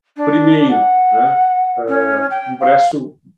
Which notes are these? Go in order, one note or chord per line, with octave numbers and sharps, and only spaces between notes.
D4
F#5
C#4
G5
F5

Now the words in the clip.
primeiro, né, parece um